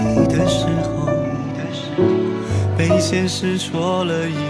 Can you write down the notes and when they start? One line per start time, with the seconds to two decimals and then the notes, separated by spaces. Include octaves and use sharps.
0.05 D5
0.16 C3 E3 C#5
0.39 C#5
0.46 D5
0.77 D5
1.07 D5
1.98 A2 F#3
2.89 D#5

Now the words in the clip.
的时候，被现实戳了一